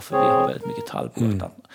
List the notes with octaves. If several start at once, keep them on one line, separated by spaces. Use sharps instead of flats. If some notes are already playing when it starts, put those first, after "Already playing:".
C4 G#4 C#5
A#4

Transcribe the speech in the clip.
för vi har väldigt mycket tall på Gotland.